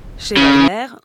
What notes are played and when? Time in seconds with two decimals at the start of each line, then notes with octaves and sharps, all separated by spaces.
0.36 C#3